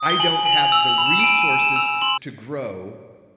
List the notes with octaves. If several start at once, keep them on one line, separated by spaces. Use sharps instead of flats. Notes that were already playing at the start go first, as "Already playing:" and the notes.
Already playing: D#6
G7
G#5 F#7
G#5 F#7
F7
F#7
E6 F7
F#7
F7
B5
E7
D7
G#5 D#7
D#7
G#5
E7
E6 F7
C6 F#7